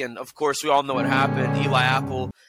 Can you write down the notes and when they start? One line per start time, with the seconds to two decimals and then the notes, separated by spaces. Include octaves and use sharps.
0.92 A#2 D3 G3 G#3 B3 C#4
1.97 C#2 G2